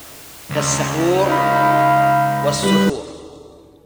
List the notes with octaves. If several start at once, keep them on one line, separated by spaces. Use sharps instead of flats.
C#2
D#4 F5 B5
G3 B4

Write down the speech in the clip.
كالسحور والسحور.